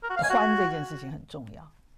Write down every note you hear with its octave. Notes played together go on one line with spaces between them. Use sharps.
A#4
F#4
F5
G#5
F#4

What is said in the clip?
宽这件事情很重要，